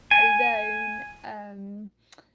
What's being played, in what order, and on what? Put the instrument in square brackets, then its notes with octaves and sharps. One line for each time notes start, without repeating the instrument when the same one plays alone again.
[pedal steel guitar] G#5